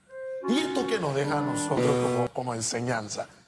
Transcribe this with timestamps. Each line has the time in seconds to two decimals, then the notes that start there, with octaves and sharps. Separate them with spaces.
0.09 C5
0.43 C#4 F4 F#4
1.23 D#3 G3 D4
1.77 B2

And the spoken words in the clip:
¿Y esto qué nos deja a nosotros como, como enseñanza?